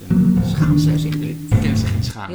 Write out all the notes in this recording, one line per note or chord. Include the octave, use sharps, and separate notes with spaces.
F3 F#3 A#3
D1
D#3 D4
D1 G2 B2 A3